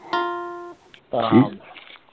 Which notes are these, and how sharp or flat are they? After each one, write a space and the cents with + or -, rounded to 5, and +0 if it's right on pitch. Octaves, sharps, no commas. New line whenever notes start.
F4 +0 A#5 +5